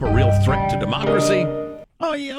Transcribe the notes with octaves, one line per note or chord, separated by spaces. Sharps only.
G2 C3 G4 D#5
C#3 G3
G3 D4 A#4 D#5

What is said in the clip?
a real threat to democracy. Oh, yeah.